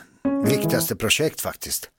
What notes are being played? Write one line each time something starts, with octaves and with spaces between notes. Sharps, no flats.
C#4
G#3
E3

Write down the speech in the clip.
viktigaste projekt faktiskt.